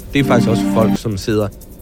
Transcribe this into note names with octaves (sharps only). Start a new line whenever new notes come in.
C3 G3 A#3 D4 F5
G5